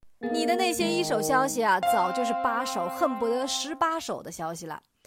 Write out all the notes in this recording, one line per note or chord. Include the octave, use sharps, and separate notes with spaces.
A#3 B3 G#4 A6
D#3 G#3 A#4
C4 F5